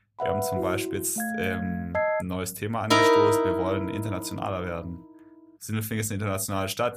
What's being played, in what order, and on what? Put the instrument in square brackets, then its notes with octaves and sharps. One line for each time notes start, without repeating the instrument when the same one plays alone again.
[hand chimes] B4 E5 F#5 B5
E4 F#4
A3 F5 G#6
D#5 A5 E6 G#6 C7
[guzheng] D#4 E4 A#4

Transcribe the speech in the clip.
Wir haben zum Beispiel jetzt ähm, ein neues Thema angestoßen. Wir wollen internationaler werden. Sindelfingen ist eine internationale Stadt.